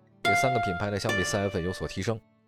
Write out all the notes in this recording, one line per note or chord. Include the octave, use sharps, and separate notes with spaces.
F5
D5